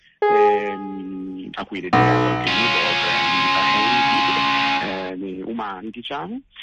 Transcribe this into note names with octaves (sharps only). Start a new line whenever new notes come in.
G#4
B1
C#4 F4